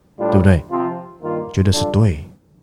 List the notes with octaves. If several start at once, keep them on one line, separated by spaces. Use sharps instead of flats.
A2 G3 D4 F4
C3 F3 C4 F4
G2 D#3 A#3 F4
G3 D4 F4 A4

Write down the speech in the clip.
对不对？我觉得是对，